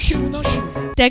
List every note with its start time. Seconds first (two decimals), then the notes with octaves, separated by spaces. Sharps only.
0.14 B1 B2 F#3
0.44 F#1 E2 C#3 C#5
0.75 C#3 C#5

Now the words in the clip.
się unosił. Der